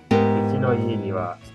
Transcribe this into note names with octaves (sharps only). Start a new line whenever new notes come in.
G#2 B3 G4 A#4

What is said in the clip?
うちの家には